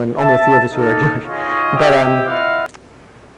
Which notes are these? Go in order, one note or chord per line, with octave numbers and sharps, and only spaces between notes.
E5 A5
A#3 D#4 A4
D#4 F4 F#4 G#4 C#5 D#5
E4 G4 C5 D#5 G5 D6
E4 F4 B4 D#5 F5 F#5